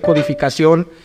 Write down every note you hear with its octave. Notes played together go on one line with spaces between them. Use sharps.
D5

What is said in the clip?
codificación